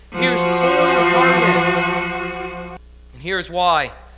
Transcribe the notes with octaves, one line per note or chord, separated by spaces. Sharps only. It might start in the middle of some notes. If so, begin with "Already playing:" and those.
F3 F#4